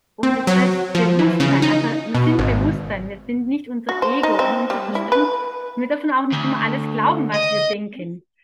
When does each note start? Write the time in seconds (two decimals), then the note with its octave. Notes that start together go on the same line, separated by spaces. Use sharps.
0.23 C4
0.47 F#3
0.95 F3
1.19 E3
1.40 C#3
1.62 D#4
2.15 B2
2.38 G#1
3.89 F#4
4.02 C5
4.23 D#4
4.39 C4
4.70 G3
4.95 E4
5.12 B4
6.32 D2
7.34 D#5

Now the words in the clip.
und das Selbstbewusstsein, also wir sind Bewusstsein, wir sind nicht unser Ego und unser mhm. Verstand. Mhm. Wir dürfen auch nicht immer alles glauben, was wir denken, mhm.